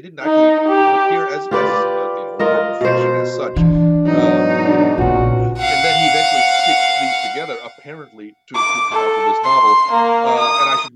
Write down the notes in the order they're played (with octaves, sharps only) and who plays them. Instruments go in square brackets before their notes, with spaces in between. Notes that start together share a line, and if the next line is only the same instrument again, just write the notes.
[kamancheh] D#4
G4
[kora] F4 G4 B4 D5
F4 A#4 D#5
B2 C5
[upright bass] E3 [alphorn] D4
[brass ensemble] G#2 B2 F#3 [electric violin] D#4
[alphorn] D4
[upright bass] A#1 C#3 [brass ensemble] B3 C#4 F4 [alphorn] F#4
[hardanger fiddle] F5 F#5
[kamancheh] D6
A4
C6
A#3
D#6